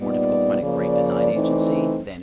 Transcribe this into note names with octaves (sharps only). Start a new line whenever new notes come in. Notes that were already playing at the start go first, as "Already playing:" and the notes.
Already playing: A#2 G3 B3 D#4 D5
C#3 F3 A#3 D5
E3 A3 C4 D#4